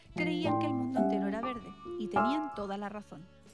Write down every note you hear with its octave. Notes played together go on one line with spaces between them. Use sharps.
F3 C7
A2 D5 G5 C6
G3 C#4 E5 F#5
D6
F4
E5 G#5 C6 D6 E6 F6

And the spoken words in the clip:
creían que el mundo entero era verde, y tenían toda la razón.